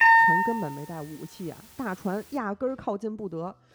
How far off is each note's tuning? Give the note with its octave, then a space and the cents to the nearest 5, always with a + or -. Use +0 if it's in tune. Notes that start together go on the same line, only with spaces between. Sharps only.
A#5 -40